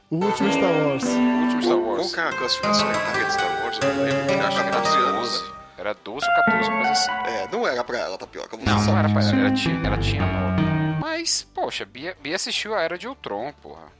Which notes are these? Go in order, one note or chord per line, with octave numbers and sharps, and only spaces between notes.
B2 A4
E2 A#3 C#4
A2 G3 B3
F4
C5
G#3
A3
E4
G4
F#5
C#3
C#3
G3
G4
A#3
D#5
F5
A3
C#5
F#5
B5
G#2
C4
E3
G1
F#2
D#3